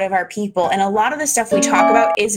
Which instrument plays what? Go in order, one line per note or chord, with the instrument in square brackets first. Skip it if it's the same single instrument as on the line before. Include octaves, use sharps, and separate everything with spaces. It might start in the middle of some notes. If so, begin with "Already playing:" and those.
[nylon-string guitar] G5
A#3 C#4 D5
[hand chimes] E5 G#5 D6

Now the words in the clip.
of our people, and a lot of the stuff we talk about is